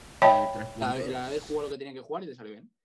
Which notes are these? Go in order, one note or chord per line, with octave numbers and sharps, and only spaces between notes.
C#5 D#5 E5 G5 A5 B5